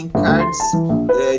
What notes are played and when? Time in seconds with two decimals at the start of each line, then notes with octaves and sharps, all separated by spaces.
0.15 G1
0.27 D2
0.40 C6
0.60 A5
0.73 E3
0.89 A#1
1.09 B4